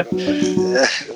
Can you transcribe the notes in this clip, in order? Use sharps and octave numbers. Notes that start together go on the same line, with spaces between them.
F#3
D4
F#3
F#3